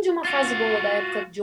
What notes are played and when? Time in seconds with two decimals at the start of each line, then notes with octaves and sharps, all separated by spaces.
0.25 F4 F#4